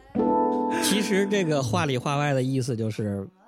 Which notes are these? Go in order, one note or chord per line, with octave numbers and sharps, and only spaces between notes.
G#3 B3 D4 E4 A4